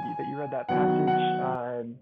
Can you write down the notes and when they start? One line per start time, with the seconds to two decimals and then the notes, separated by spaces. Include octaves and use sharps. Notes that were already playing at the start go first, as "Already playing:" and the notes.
Already playing: G#5
0.69 D#3 F#3 B3 F#5
1.07 F#5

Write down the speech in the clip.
that you read that passage. Um,